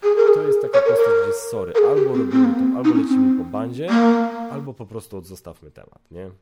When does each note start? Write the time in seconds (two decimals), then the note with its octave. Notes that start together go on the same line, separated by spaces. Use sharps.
0.04 G#4
0.16 A#4
0.28 G#4
0.74 C#5
0.86 A#4
0.97 A#4
1.75 A#4
1.78 G#4
1.96 G4
2.14 C4
2.32 C4
2.44 A#3
2.58 C4
2.84 D#4
2.95 C#4
3.07 C4
3.89 A#3